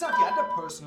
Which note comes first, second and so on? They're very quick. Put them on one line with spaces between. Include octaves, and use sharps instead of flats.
D6 G6 B5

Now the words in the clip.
not the other person